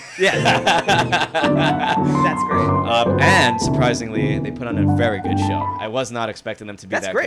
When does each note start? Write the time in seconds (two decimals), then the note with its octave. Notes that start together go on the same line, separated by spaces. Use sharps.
0.32 E2 B2 A3 C5
0.87 E2 B2 A3
1.41 E2 D3 F#3 D5
1.55 E5
1.69 F#5
1.83 A5
1.96 E2 D3 F#3
2.15 C6
2.33 C6
2.51 G1 F#2 F#3 B3 D6
2.69 C6
2.88 D5
3.06 G1 F#2 F#3 B3 C5
3.23 B5
3.33 A5
3.61 E1 D2 C3 E3
4.15 E1 D2 C3 E3
4.70 G1 G2 D3 A3
4.88 F#5
5.06 F#5
5.24 G1 G2 D3 A3 G5
5.42 A5
5.61 B5